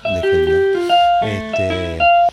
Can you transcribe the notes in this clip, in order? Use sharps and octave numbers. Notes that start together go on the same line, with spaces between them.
E5
G4
G4
F4
F5
A3
E5
E4
F5